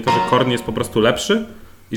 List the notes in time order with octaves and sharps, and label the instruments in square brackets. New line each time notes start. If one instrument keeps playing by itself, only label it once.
[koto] F#3 A#3 F4 [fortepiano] A#5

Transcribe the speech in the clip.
to, że Korn jest po prostu lepszy i